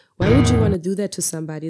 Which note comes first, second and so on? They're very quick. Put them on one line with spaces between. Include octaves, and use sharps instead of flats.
A2 D#3 E2